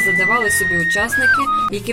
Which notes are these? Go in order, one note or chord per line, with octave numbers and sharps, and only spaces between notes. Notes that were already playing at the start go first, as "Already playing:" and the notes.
Already playing: B6
B6
A#6
G#6
G6
E6
C#6
D#6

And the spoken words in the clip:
задавали собі учасники, які